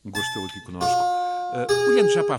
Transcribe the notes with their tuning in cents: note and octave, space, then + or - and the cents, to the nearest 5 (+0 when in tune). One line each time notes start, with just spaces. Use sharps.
A5 -25
F4 +35
G#4 -25